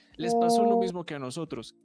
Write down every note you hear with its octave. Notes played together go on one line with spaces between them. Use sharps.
A#3